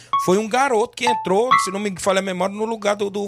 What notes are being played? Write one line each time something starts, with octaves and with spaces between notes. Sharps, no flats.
C#6
A5
C#6 D6 E6 B6 C7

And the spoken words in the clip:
Foi um garoto que entrou, se não me falha a memória, no lugar do, do